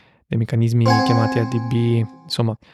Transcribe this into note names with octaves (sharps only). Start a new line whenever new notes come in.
C4 F#5 G#5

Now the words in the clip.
dei meccanismi chiamati ADB, insomma,